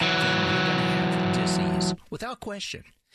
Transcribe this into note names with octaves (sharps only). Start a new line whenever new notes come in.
E3 F#3